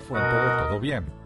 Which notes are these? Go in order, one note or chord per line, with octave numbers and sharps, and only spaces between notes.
B2 F#4 A#4 D#5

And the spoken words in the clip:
fuente de todo bien,